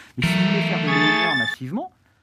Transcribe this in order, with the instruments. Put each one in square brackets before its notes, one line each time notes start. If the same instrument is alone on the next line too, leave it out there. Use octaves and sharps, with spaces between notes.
[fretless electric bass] E3 F#3 [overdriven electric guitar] A3 A#4
[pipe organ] G#4 C#6 G#6 [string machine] A6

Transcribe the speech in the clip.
mais si vous voulez faire de l'éolien massivement,